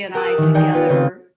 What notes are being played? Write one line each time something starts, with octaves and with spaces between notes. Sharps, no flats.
G4 A#4 F#5 A5 D#6 E6
D#3 E3
D#4 G#4 D5 G5 G#5 A#5
B3 F4 G4 B4
C#3 A3 C4 D#4 F4